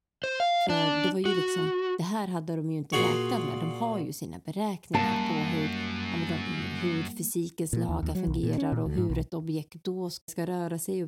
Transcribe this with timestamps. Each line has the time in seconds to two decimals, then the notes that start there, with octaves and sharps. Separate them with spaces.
0.24 C5
0.40 F5
0.69 D4
1.25 F#4
2.92 A#2 F4 F#4 G#4 C#6
4.94 F#2 G3 A#3 A5
7.73 A#2
7.89 D#2
8.03 D#2
8.15 F#3
8.27 B1
8.43 A#2
8.58 C#4
8.72 A#2
8.86 D2
8.98 G#2
9.10 B1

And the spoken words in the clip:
För det var ju liksom det här hade de ju inte räknat med. De har ju sina beräkningar på hur, ja, de, hur fysikens lagar fungerar och hur ett objekt då ska röra sig och